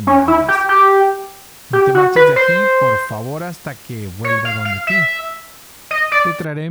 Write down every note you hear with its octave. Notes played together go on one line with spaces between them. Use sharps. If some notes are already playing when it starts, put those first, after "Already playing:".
C#4
E4
G4
G4
G4
F#4
B4
C5
C#5
F5
F5
E5
D#5
D5